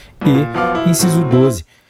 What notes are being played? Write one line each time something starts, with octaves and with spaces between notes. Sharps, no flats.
C2 B4
A#2
B1 F3 B3 F5 D6 F6
B2 E4
A2 F#3 C4 F#4
C4 E4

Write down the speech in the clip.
E, inciso 12,